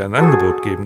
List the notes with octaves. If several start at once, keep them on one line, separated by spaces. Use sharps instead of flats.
F#4 G#4 A4